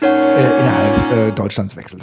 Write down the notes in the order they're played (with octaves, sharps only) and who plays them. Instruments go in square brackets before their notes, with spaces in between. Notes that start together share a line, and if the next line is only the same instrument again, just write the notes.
[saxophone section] A#2 C#4 [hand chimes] D#4 C#5 F#5